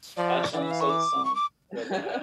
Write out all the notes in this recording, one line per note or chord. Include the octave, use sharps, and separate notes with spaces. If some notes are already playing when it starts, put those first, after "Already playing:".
F3 D5
E3 D5
E5
F5
C#6
D6
C#6
D6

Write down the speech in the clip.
acha uma solução.